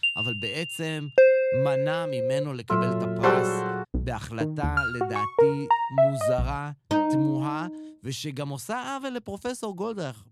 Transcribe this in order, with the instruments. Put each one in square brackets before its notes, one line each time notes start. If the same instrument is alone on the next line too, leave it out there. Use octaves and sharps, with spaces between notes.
[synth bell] F7
C5
[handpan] A#2 F#3 A4 [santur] F4 E5
[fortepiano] G3 C5 [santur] F4 F#4 A4 [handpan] G#4
[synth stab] B1
D#3
D#2
F6
F#4
C#6
A#4
A#5
E5
D#5
A#1
[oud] D#4